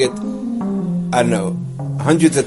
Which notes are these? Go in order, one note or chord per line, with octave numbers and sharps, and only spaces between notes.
G#3
C4
A#3
G3
F3
F3
C3
C#3
F3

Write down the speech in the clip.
it. I don't know, hundreds of